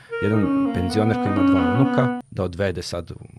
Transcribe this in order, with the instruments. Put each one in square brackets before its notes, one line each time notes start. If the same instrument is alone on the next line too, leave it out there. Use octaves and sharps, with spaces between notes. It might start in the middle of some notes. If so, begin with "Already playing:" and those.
[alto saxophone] A#4
D#4
C#4
A#3
B3
B3
D#4
C#4
C#4
B3
C#4
B3